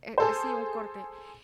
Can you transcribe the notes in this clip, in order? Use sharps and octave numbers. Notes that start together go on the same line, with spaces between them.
G#4 A4 C5